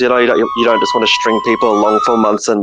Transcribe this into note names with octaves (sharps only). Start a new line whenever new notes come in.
D#6
D6
C#6
C6
B5
B5
C6
C#6
C#6
D6
E6
D#6
D6
E6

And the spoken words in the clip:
You know, you don't you don't just want to string people along for months and